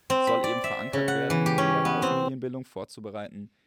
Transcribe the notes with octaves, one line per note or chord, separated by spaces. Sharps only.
C4
B5
D5
E5
C#3
F#5
E3
G4
C#4
B3
C4